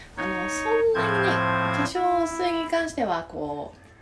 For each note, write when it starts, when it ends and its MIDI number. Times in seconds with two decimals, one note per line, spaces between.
0.17 0.80 63
0.17 0.80 73
0.94 1.85 45
0.94 1.85 53
0.94 1.85 60
0.94 1.85 72
0.94 1.85 92
1.95 2.66 64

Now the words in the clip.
あのそんなにね化粧水に関してはこう